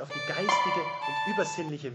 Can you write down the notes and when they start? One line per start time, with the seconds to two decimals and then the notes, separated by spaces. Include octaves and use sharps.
0.11 D5
0.49 B5 C6
1.02 A5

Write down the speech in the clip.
auf die geistige und übersinnliche